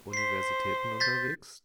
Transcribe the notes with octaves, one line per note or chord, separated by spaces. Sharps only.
C5 B6 C7
G6 A6 B6